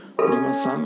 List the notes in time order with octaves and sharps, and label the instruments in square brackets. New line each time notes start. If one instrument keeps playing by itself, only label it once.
[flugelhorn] C#4 [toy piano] A4